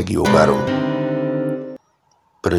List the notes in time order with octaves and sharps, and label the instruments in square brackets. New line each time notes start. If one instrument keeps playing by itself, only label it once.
[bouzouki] C3 B4 [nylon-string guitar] G#3 D5
[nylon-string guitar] D3 D#3 C4